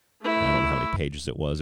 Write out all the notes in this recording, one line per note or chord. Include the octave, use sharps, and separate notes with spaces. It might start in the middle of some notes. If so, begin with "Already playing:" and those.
A3 E4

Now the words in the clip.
I don't know how many pages it was.